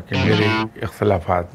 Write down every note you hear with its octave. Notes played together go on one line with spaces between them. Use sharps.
C3
E2
F3
A2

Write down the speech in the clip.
کہ میرے اختلافات